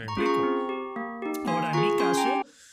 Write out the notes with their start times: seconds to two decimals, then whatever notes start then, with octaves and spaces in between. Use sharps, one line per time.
0.08 A#5 C#6
0.17 C#4 F4 G#4
0.26 A#5 C#6
0.43 C4
0.69 G4
0.96 A#3
1.22 D#4 G4
1.47 A#3 G#5 C6
1.73 F4 G#4 A#5 C#6
2.00 C#4 G#5 C6
2.17 G5 A#5
2.26 G4